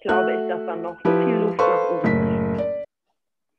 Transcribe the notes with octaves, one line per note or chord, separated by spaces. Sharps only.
A3 F#4 E5 F#6
F3 E4 G4 B4
A4 B4 C5 F5 C6 C#6
F#1 A2 B6
D5